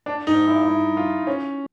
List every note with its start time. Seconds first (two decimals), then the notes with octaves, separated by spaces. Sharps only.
0.06 D4
0.27 D#4
0.47 E4
0.66 E4
0.97 F4
1.27 C#4